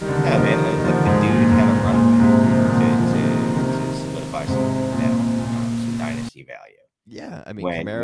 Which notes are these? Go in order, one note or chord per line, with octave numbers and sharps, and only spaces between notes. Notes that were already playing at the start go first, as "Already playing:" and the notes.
Already playing: D#3 G3
D3
D#3
F3
D#3 G3
D#3
D3 F3
G#2
A#2
G#2
A#2
G#2
A#2
G#2 C3
F3
D#3
A#2 D3
F3
C3 D#3
C3 D#3
G#2 C3
A#2
A#2